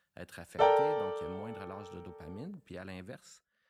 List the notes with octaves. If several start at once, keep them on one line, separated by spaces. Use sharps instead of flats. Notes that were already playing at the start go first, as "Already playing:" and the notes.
A4 A#4 D5 G5 A#5